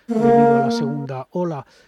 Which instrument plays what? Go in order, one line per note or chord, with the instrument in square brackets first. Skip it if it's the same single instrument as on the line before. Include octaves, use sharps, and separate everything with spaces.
[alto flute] A#3
A3
A#3